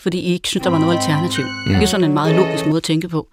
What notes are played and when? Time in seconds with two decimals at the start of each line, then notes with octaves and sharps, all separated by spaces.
0.60 G#2 C4 G5 B5
0.92 D#5
1.33 F#6 G6 A#6 C#7 G7
1.74 F#3 F#5 A6
2.25 E3 C#4 G#4 A4 D#5